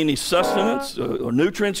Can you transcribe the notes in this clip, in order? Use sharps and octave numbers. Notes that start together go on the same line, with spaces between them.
D#3 G#3 B3 C#4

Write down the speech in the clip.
any sustenance uh, or nutrients